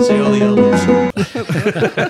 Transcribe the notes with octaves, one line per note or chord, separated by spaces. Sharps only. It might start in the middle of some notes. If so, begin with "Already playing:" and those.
Already playing: B3
G#3
G#3
G#3
B3
F#2
B3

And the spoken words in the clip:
say all the elbows.